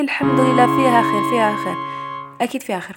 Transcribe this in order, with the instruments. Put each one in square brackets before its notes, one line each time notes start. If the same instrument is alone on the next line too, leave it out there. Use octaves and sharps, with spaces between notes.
[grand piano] C#3 [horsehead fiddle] E4 [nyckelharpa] C#5 C6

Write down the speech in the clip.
الحمد لله فيها خير فيها خير. أكيد فيها خير.